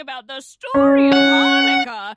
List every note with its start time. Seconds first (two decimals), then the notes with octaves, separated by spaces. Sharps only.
0.74 C#4
1.12 F#5